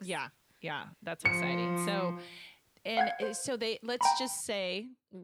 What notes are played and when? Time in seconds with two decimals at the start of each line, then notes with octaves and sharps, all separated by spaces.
1.25 F3 C#7
2.97 F5 F#5 G#6
3.22 C5
4.01 G5 A#5 B5